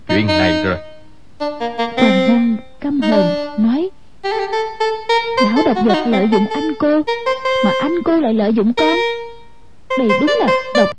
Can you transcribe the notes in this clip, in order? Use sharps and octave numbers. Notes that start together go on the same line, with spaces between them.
D#4
D#4
D4
A#3
A#3
C4
D#4
D4
G4
A4
G4
A4
A4
A#4
C5
A4
F#4
F#4
D#4
C4
A4
A4
A#4
C5
C5
A#4
C5
C5
D5
C5
D5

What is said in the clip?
chuyện này rồi. Hoàng dung căm hờn nói lão độc vật lợi dụng anh cô mà anh cô lại lợi dụng con. Đây đúng là độc